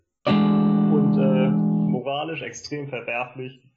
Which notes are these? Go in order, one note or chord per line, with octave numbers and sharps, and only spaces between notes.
E3 G#3 A3 D4 F#4 D5